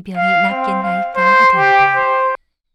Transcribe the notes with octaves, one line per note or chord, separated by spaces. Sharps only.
F5
C4
F5
C5
G4
C5